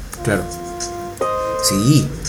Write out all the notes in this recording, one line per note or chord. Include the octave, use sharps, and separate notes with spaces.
F4
C5 D#5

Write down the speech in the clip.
claro. Sí,